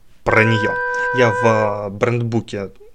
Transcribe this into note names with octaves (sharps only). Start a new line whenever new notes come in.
B4 G6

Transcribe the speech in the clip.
про нее. Я в брендбуке